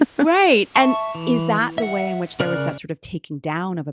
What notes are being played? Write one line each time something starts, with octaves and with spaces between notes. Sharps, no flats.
E5 A5 C#6
E3
E5 F#5
C#3 A#4 D5 F6 F#6